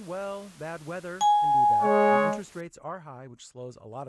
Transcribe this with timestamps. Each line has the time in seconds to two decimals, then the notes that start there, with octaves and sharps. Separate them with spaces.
1.21 G#5
1.82 G#3 C#5